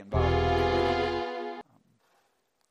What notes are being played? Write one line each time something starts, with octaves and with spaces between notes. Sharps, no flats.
E1 C3 B3 F4 G#4